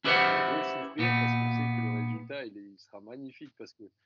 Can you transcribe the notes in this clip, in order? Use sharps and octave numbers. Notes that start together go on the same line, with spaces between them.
C#4 E4 G4 B4 C5 F#5
A#2 B3